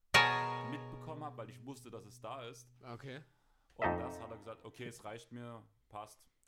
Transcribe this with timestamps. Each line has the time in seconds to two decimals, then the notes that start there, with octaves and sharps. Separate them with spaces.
0.14 B2 G#4 A#4 C#5 G#5 A5
3.82 F2 D#4 A4 D#5 E5